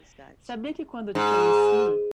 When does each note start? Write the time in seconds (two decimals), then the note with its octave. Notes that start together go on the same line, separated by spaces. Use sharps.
1.15 G#2